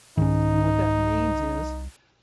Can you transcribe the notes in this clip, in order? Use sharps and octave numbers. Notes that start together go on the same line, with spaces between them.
C2 G#2 D#3 C#4 D#4